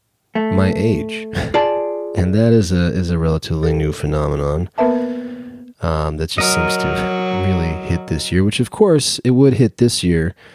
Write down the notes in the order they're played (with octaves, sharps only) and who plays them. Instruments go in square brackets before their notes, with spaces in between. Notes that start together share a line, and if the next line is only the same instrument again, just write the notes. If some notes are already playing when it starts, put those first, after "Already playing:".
[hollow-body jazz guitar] A3
[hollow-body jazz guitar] F4 G#4 A5 [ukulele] D5
[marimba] A4
A#3 B3 A#4 B4 E5 A5
[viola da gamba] F#3 [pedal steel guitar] A#4 D#5